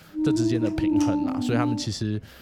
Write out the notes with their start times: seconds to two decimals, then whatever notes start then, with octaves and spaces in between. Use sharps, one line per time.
0.14 D#4
0.36 E4
0.59 D#4
0.68 E4
0.77 D#4
0.91 D4
1.24 C4
1.40 B3
1.55 D4